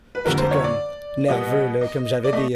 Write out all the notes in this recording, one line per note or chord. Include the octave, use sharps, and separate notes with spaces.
B4
F2 D3 G3 A#3 A#4
C5
C#5
D5
B2 G3 B3 D#5
D#5
D5
A3 D#5